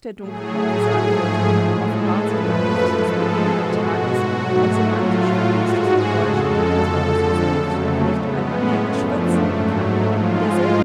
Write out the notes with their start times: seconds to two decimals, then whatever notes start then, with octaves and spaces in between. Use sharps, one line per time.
0.19 A2 F#3 A3 G#4
0.86 G#2 F3 A3
1.51 A2 G#3
1.84 A4
2.16 F#2 F3 A3 B4
2.81 G#2 F3 G#3 A4
3.15 G#4
3.48 B2 G#3 F#4
4.13 G#2 F#3 A3
4.78 A2 F#3 A3 F4
5.45 G#2 G#3 F#4
5.78 G#4
6.10 F2 C#3 G#3 A4
6.76 F2 D3 F3
7.41 F2 C#3 F#3 A3
8.07 A2 G#3 B3
8.40 C#4
8.73 F#2 F3 A3
9.05 D4
9.39 G#2 F#3 A3
10.04 G#2 F3 G#3 F4